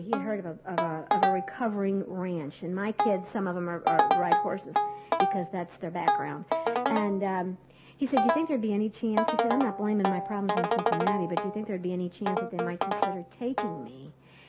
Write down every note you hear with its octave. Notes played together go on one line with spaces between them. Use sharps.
C#4
E4
G#4
G4
G#4
G4
G#4
G4
G#4
G#4
E4
G4
G#4
E4
A#3
B3
C#4
D#4
G4
E4
E4
D#4
A#3
G#3
G3
G3
G#3
A#3
G#3
A#3
G#3
A#3
G#3
A#3
G#3
G#3
G#3
A#3
A#3
G3
G#3
G3
G#3